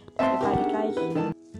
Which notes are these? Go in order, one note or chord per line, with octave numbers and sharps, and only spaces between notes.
A3 B3 C4 E5 A5 C6
B3 C#4 D#4 G4 A#4 F#5
D4 G#4
E3 E4 B4
D#3 F3 G#3 E4 A4 D5 A5